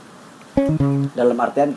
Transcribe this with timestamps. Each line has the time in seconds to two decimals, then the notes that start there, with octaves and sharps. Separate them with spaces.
0.57 C#4
0.69 D#3
0.80 C#3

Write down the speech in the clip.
dalam artian